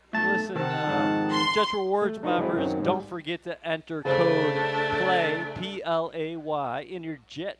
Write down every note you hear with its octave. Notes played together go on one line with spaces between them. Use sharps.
B1 A3 A5
C3 D#3 C4 F#5 A5
F2 G#2
C6
A3
D4 D#4 F#4 A4 B4
F#3 G#3 C4 E4 F4
F#2 D#3 F#3 C4 C#4
G#2 G3
C#3 A3 D4 C5 A5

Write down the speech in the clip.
listen, um, Rewards members, don't forget to enter code PLAY, P L A Y, in your Jet